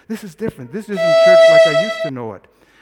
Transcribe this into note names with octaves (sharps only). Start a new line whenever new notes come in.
E5